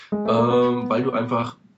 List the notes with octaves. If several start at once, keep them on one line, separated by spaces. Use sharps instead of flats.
G#3
A3
A#3
B3